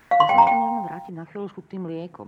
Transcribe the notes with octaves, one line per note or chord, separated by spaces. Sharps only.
F5
C6
G5
A#5
G5